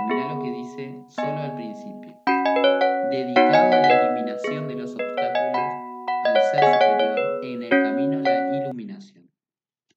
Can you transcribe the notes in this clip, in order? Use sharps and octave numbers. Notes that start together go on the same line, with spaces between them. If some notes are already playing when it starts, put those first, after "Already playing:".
Already playing: F#5 B5
B3 G#4
B3 G#4 D#5 G#5
C#4 F#4 F#5 B5
D#5 G#5
B4
C#5
C#5 F#5
B3 D#4 F#4 C#5 F#5
D#5 G#5
C#5 F#5
F#5
B4 D#5
B3 G#4
B4 D#5
C#5 F#5
D#5 G#5
B3 F#4 F#5 B5
F#5 B5
D#5
C#5 F#5
F#5
B3 G#4 D#5 G#5
D#5
C#5 F#5
C#5
B4
C#4 F#4 C#5
C#5 F#5